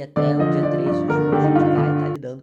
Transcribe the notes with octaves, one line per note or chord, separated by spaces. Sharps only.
D3 D5
F3 D#5
F3 D5
G2 D5
D3 A#4
D3 G4
D#4
G2 F4
D3